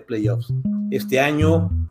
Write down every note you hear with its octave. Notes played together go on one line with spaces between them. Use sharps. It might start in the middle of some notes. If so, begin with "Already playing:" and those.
A#2
C3
G#3
G2 F3
E2